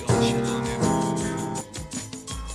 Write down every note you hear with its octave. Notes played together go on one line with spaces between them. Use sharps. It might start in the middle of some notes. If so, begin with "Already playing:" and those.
C2 A#2 G3 A#3
C3 E3 G#3